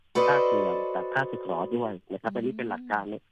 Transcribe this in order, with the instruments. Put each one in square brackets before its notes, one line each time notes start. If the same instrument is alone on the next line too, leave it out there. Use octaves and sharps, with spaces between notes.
[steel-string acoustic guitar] F#4 A4 B4 C5 D5 D#5